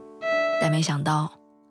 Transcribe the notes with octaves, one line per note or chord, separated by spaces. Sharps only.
E5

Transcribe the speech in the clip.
但没想到，